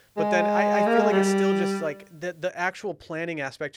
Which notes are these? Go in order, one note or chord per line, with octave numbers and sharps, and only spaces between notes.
G#3
A#3
G#3
G3